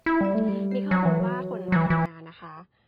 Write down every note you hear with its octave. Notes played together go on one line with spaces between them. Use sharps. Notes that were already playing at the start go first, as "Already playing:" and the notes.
E4
G3
A3
G3
F#3
E3
F#3
F#3
E3
E3